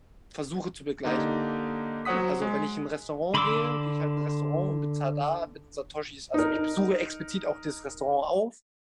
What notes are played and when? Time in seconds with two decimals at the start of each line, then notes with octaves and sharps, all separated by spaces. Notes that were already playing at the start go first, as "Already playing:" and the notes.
1.04 D3 A#3 D#4 G4
2.05 F#3 C5 C#5 F#5 D#6 B6
2.42 G#3
3.34 D3 B5 C6 D6 E6
6.34 D#4 A#4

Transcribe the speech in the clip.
versuche zu begleichen. Also wenn ich in ein Restaurant gehe, gehe ich halt in ein Restaurant und bezahle da mit Satoshis. Also ich besuche explizit auch das Restaurant auf,